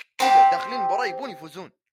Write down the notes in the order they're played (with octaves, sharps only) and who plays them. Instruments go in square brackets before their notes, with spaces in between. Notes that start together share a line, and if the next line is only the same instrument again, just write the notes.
[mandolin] C4 G4